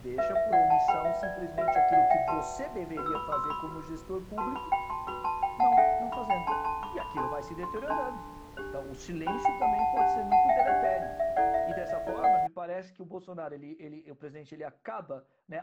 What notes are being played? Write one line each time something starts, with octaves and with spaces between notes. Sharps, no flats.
F#4 B4 E5
E5
D5 F#5
F#5 A5
A5
F#4 B4 G5 B5
E5
D5
F#4 B4 E5
G5
D5 F#5
D5 F#5
E5 G5
F#4 B4 A5 C6
F#4 B4
E6
B5 D6
C6 E6
E6
B5 D6
F#4 B4
F#4 B4 A5 C6
B5 D6
G5 B5
A5 C6
F#4 B4 B5 D6
A5 C6
G5 B5
F#5 A5
F#5
D4 A4 C5 E5 G5
B5 D6
G5 B5
D4 A4 C5 A5 C6
A5 C6
B5 D6
B5 D6
D4 A4 C5 A5 C6
C6
D6
D4 A4 C5 A5 C6
D4 G4 C5
D4 G4 C5 G5 B5
G5 B5
F#5 A5
F#5 A5
D4 G4 C5 F#5 A5
F#5 A5
E5 G5
G5
D4 G4 C5 D5 F#5
E5
D5
E5
E4 A4 C5 D5 F#5
E5
D5
E5
E4 A4 C5 D5
D5 F#5